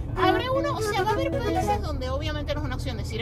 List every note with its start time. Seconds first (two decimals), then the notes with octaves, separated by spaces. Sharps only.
0.08 A2
0.16 F#4
0.23 E4
0.39 A2
0.55 E4
0.70 A2
0.78 A4
0.86 B3 G#4
0.97 F#4
1.02 A2
1.09 G#4
1.16 E4
1.33 B3 C#5
1.44 G#4
1.48 E4
1.55 F#5
1.63 G#3 G#5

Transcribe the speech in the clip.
Abre uno, o sea, va a haber países donde obviamente no es una opción decir